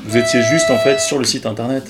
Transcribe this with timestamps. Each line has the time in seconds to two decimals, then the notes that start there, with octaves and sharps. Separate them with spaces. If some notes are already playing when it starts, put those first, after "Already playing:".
0.12 E5